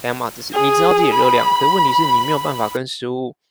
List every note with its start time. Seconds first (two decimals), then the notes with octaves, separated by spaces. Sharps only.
0.53 G#4
1.14 B5